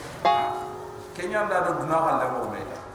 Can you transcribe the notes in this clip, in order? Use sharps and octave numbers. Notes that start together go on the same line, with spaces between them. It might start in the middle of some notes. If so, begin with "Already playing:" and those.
F#4 G#4 F5